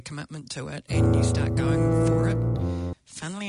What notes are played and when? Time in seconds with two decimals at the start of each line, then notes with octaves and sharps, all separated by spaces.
0.90 E2 A2
1.51 A#1 E3
2.58 F2